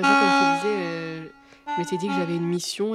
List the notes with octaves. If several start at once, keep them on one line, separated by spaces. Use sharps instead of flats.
C#4
D4
C#4